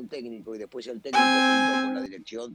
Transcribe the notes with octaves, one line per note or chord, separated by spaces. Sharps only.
C4 G#5